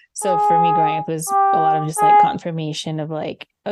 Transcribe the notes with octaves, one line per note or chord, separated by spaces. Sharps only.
G#4
G4
G#4